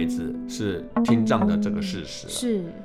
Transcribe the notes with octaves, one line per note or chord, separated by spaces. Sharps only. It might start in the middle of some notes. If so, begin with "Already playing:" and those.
Already playing: B3
A#3
A#3
A3
G#3
G3
F#3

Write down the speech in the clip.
孩子是听障的这个事实，是